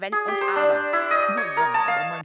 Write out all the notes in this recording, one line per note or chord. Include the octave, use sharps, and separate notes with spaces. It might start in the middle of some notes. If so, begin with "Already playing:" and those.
G#4
G4
C5
D4
E4
D#5
C#5
A#4
A5
F5